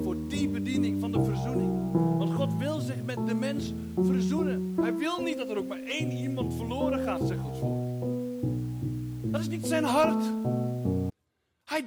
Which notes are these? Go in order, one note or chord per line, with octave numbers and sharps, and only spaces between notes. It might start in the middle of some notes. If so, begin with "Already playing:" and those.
Already playing: D#2
G2
G2
C2
F#3
E3
A2
B2
A3
E2
F#3
F#3
E4
C4
C4
B2
E2
C4
C2
B2
B3
B1
B1
A2
B3
A3
B2
F#2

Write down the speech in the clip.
voor die bediening van de verzoening. Want God wil zich met de mens verzoenen. Hij wil niet dat er ook maar één iemand verloren gaat, zegt Gods woord. Dat is niet zijn hart. Hij